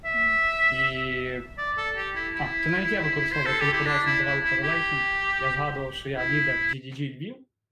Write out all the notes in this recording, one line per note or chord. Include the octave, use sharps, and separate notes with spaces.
E5
D5
A4
G4
E4
E4
C5
A4
G4
E4
D4
E4
E4
E4
G4
E4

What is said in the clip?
Mm-hmm. І а, то навіть я використовую, коли подавався на Developer Relation, я згадував, що я лідер GDG Львів